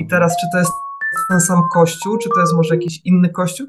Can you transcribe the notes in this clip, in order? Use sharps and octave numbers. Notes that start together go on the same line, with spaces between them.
F5
C#6
A6
E6
G6
C6
F#6
A#5
A#4
D6
A#4
F4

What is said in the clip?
i teraz czy to jest ten sam kościół, czy to jest może jakiś inny kościół.